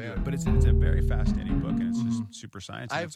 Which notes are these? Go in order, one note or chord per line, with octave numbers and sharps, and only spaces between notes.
E3
D1 C3
G#3 B3
C#3 E3
A#3